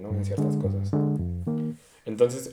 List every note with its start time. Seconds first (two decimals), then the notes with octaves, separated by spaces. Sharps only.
0.10 G2
0.38 D3 G#3
0.65 G2
0.93 D3 G#3
1.19 F2
1.47 D#3 A#3